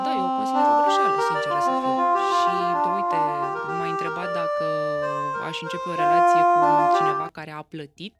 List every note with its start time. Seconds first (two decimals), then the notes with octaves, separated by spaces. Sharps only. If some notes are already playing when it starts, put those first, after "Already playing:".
Already playing: C4
0.54 D4
0.86 G4
1.18 A#4
1.34 D5
1.50 F4
1.66 C4
1.82 C4
1.97 F4
2.14 G4
2.30 F4
2.45 G4
2.60 F4
2.73 D4
2.87 F4
3.10 D4
3.26 F4
3.41 G4
3.54 A#4
3.67 G4
4.05 A#4
4.22 D5
5.02 C5
5.34 A#4
5.65 C5
5.97 F4
6.61 D4
6.77 F4
6.93 G4